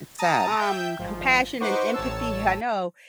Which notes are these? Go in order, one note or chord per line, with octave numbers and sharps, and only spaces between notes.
A5 A#5 D#6 A6
E5 G5 G6
G#1 F3
D#4 B4 C5 F#5 C#6 D6
A1 C#5 A5 E6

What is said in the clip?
it's sad Um compassion and empathy, I know,